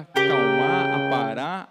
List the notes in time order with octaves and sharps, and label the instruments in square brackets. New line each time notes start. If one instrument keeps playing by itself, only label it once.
[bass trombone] C#3 [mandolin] G4 A#4 [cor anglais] G5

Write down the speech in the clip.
acalmar, a parar,